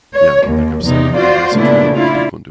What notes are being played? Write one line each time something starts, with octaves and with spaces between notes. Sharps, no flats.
C#5
D#2
E2 C3 E3 D#4
F4 F#4 C5 D5
A#2 C#3 A3 B3 D4 E4
D4 E4 F4